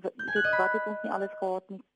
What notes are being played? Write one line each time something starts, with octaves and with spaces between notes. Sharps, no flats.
G6
G#5
F#6
D#5
B5